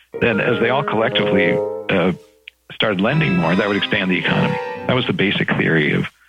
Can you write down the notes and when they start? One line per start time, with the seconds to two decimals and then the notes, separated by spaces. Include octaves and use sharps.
0.14 A#4
0.32 G#3 F6
1.11 G#2
1.46 A4
3.08 C#2 G3 E4 E6
3.41 D#5 G5 B5 C6 D6 D#6
3.77 C3
4.21 G4 A#4 B4 C#5 G5 A5
4.69 F#2 B2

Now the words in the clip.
Then, as they all collectively uh, started lending more, that would expand the economy. That was the basic theory of